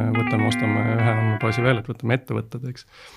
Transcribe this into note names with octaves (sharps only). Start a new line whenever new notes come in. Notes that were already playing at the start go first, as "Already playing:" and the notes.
Already playing: B3
G#4
G4
F#4
F4 G4
E4 F#4
F4 G4